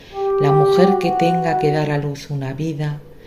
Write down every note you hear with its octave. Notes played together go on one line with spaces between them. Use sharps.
G4
G4
F#4